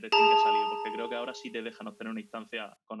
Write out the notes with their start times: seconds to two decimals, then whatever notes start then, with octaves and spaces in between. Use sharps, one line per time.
0.12 G#4 A5 A#5